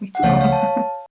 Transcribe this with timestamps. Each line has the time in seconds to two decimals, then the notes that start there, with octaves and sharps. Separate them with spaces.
0.15 F#5
0.23 C#2 C#3 F3 A3 C#5 F5
0.41 C#5 F5
0.52 A5